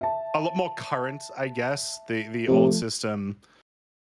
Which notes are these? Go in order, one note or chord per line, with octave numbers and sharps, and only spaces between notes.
E5 A5
C3 F3 A3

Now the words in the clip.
a lot more current, I guess. The the old system